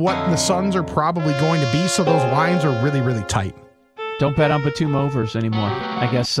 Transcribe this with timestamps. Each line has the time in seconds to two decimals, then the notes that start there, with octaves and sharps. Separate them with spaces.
0.07 F2 D3 F#3 E4 D#5 F5
1.20 F4 C#5
2.07 C4 F4 G#4 C5
3.97 A4
4.37 A#4
4.83 A4
5.53 F#3 B3 F#5
5.67 C3 F#4 G4 F#5 D6
5.81 A3 A#3 B4
5.96 F#5
6.10 D4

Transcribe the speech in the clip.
what the Suns are probably going to be, so those lines are really, really tight. Don't bet on Batum overs anymore. I guess